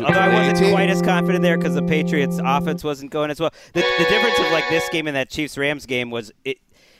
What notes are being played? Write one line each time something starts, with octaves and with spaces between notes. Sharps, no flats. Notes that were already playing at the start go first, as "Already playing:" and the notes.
F3 G4 G6
F#4 B4 C#5 G#5 C#6 A6